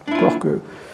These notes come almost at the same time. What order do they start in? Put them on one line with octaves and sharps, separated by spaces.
D4 E4 F4 A#3